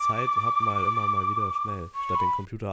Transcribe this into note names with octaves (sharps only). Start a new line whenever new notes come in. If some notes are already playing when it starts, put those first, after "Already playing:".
Already playing: D6
C#6
B5